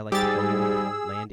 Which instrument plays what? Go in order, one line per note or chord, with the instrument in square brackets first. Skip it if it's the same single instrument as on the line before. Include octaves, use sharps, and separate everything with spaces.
[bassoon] G#2 [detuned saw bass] G3 [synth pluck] G4 A6 [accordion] G#4 E6